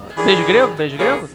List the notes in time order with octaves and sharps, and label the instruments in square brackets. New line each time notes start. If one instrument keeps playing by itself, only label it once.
[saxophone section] D#3 E3 D4 G#4
B2 E3 A#3 C#4 G#4 C#5